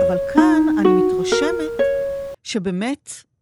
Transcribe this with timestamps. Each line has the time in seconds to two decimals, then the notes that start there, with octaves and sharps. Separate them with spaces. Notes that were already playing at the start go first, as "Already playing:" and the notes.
Already playing: C#5
0.37 D#4
0.85 F#4
1.32 A#4
1.79 C#5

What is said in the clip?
אבל כאן אני מתרשמת שבאמת